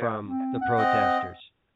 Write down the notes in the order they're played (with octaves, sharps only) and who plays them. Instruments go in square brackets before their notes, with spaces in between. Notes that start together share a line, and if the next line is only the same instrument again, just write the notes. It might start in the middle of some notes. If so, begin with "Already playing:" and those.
[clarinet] C4
F#5
[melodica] C4 D#5